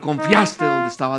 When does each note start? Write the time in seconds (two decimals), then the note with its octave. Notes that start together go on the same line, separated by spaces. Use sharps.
0.18 D#4
0.60 F4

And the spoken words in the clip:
confiaste donde estaba